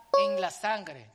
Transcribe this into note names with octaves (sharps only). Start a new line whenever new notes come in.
C#5